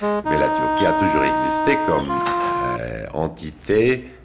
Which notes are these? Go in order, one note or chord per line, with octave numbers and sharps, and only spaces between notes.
G#3
D#4
F4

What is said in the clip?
Mais la Turquie a toujours existé comme euh, entité